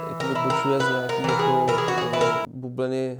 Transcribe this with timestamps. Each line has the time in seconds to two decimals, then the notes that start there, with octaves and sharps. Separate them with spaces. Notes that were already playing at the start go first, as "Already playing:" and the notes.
Already playing: E3
0.20 A#4
0.35 E4
0.50 A#4
0.79 B3 B4
1.09 A#4
1.24 E3 A#4
1.39 G#4
1.68 E3 A#4
1.78 G#4
1.88 F#4
1.98 G#4
2.13 E4 B4
2.21 A#4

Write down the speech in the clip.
jako vybočuje z nějaký jako uh, bubliny